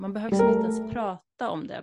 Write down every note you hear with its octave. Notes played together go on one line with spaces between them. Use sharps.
G3
A#4
A3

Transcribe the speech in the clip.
Man behöver liksom inte ens prata om det.